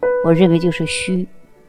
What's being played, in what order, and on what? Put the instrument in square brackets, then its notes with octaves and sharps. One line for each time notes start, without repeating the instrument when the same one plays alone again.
[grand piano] B4